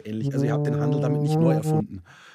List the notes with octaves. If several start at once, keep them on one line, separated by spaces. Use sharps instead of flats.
C#3
C#3
D3
D#3
E3
D#3
D#3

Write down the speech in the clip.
ähnlich. Also ihr habt den Handel damit nicht neu erfunden.